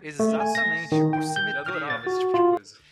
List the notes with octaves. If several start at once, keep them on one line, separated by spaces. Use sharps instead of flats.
A3
G#5
A#6
D#3
G5
G6
F6
A6
F#4
F4